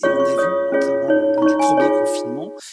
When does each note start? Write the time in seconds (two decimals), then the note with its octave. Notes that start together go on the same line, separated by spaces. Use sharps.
0.03 C#4 F4 G#4 C#5 C#6
0.20 C#6
0.38 F4 C#5 D#6
0.72 C#4 F4 G#4 C#5
1.08 D#4 C#5
1.38 A#5
1.42 D#4 C#5 C#6
1.59 G#5
1.77 F4 G#4 C#5